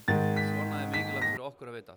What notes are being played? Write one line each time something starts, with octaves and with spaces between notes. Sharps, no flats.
G#2 D#3 G#3 A6
B6
B6
A#6